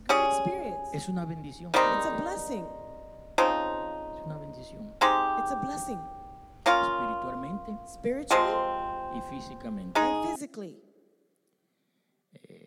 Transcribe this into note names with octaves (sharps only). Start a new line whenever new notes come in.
G3 C#4 G#4
D#3 G3 C4 D#4
C#3 F3 C4 D#4
G#3 C4 D#4 G4
A#3 C#4 F4
C3 F3 G#3 C4
G#3 D#4 G#4